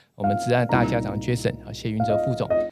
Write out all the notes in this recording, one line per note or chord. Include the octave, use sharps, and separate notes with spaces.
F5
C2 A#2 G3 A#3 D#4 A#5
F5
D#5
D#5